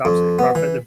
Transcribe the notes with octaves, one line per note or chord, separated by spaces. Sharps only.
F2
B3
E3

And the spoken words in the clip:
absolutely perfect. They've